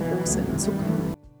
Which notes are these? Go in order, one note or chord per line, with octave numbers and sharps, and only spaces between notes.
B2 E3
C#2 F#3 G#3 A3
G1 G#2 C3 E3
D#3 E3 G3
G2 E3 A3
F#1 C3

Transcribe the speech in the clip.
Rose zu kümmern.